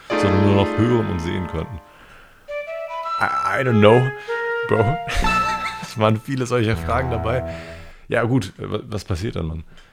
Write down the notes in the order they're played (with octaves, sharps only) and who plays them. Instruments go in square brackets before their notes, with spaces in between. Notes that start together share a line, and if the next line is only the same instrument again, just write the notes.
[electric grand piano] A3 D#4 F4 G#4 D5
[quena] D5
E5
B5
E6
G#4
A#4
F5
[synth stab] B1 A5 E6
[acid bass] E2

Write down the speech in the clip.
sondern nur noch hören und sehen könnten? I, I don't know, Bro. es waren viele solcher Fragen dabei. Ja, gut, was passiert dann, Mann?